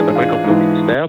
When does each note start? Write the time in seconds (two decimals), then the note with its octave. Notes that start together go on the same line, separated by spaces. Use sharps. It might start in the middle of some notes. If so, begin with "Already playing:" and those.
Already playing: G#2 E3 D4 G#4
0.16 F4
0.44 G#2 E3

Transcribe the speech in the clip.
à peu près comme nos ministères.